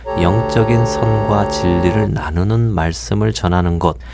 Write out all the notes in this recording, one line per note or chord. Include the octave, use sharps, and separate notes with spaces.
D2 G4 A4 C#5 A#5